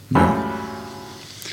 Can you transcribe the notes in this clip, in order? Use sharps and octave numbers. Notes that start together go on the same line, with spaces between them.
C#2 F#2 A2 E3 G3